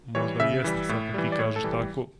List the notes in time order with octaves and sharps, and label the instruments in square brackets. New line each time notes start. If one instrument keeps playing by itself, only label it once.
[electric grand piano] E3 G3 C#5
C#3 E5
E3 G3
A2
E3 G3
D5
A2 C#5
A4
E3 G3
G4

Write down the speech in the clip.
možda jeste, sad kad ti kažeš tako,